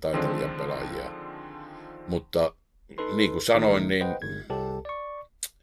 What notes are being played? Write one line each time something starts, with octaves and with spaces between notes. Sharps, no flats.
D3 D#3 F3 G#3 C4 D4
D#4 A4 B4 C6
A1 D#3 A3 D#4
B4 C5 D#5 F#5 G5
G1 G#6
C2 G4 A4 A5
D5 C#6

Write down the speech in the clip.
taitavia pelaajia. Mutta niin kuin sanoin, niin